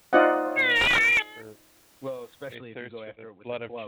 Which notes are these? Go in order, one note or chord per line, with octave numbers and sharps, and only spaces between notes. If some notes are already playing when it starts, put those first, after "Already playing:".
D#4 F4 C5 D5 D#5 F#5